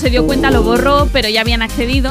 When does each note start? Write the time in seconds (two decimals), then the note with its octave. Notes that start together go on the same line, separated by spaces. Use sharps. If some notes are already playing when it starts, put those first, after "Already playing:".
0.16 D#3
0.27 B2
0.38 A2
0.49 C#3
0.60 F3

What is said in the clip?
se dio cuenta, lo borró, pero ya habían accedido.